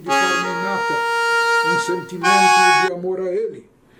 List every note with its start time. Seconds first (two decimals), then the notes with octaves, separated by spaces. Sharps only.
0.09 C#4 G#4
0.44 A#4
2.24 F#4 G#5 C#6